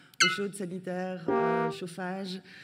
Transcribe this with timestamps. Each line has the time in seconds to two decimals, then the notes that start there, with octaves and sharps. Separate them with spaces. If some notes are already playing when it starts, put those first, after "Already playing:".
0.20 E6 F#6 C7
1.28 A#3 G4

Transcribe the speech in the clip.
eau chaude, sanitaire, euh, chauffage,